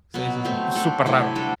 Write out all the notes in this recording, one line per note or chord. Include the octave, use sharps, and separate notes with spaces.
B2 F#3 B3
F#3 A3 C4
A3 D4 A4
C3 F#3 A3 E4
G3 D4 A4